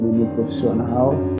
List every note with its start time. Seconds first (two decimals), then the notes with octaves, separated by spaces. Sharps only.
0.01 F#2 D4
0.19 D#3 G3 C4
0.38 F#2
0.56 D#3 G3 C4
0.74 F#2
0.93 D3 F#3
1.11 F#2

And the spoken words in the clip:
no, no, profissional.